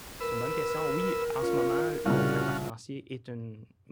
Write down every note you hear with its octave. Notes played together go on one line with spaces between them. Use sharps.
A#4 B4 E6
C#4 F4
C2 A#2 C#3 G3 C#4 F4 F#4